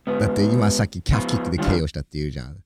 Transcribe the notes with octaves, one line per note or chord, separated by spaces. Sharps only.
G#2 B3
F3 B3
D#3 F3 G3 D4 F4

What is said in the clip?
だって今さっきキャフキックで KO したって言うじゃん。